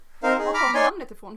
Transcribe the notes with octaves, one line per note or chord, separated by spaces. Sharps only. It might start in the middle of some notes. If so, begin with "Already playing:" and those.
C4 D#4 A#4 C5 F5
D#4 G#4
A#5 B5 D6 F6
D#4 C#5 D5 G#5 C6